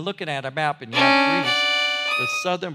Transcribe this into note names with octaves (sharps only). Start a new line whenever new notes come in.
C#4 D4
D5 F#5
D#6